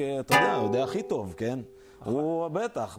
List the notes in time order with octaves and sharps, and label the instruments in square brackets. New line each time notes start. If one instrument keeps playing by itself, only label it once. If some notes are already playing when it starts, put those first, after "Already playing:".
[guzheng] B3 G4 G#4 D5